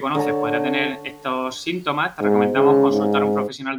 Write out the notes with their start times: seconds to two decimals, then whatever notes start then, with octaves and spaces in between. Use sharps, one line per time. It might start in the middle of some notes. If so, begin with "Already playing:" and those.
0.15 D3 A#4 C#5 A5
2.21 G#2
2.56 C#3
2.92 G#2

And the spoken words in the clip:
conoces podría tener estos síntomas, te recomendamos consultar a un profesional